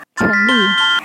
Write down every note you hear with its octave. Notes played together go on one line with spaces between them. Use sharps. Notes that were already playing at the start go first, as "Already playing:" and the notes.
C6 F6 A6
B6
A5 C6 G6 G7
A5 C6 F6 G7